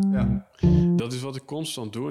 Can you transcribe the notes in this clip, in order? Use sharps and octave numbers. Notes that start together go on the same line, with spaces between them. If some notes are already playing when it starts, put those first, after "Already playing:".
Already playing: G3
C2 A#2
F1 D#2 D3 F3